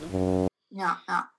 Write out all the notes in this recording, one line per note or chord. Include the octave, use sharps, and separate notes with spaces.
F#2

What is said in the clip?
Ne? Ja, ja.